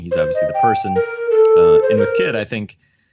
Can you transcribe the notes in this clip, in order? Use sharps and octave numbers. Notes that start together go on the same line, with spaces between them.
C5
D#5
G5
A#4
A4
C5
A#4